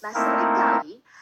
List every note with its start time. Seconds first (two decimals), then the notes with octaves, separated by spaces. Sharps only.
0.15 A3 A#3 C4 D#4 E4 A#4